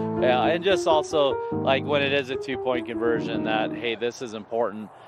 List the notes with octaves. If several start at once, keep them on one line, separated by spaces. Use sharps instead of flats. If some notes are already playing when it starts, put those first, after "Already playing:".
Already playing: A2 E3 A3
F4
E4
F4
F#4
G4
A#4
G#2 D#3 G3 A#3
G#4
G4
E4
E4
D#4
F2 D3 F#3 A#3
D#4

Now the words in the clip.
yeah, and just also like when it is a two point conversion, that hey, this is important.